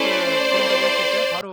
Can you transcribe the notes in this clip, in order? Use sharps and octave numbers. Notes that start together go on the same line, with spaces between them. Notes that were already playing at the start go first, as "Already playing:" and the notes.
Already playing: A3 C#4 E4 A4 C5 D5
C4 E4 A4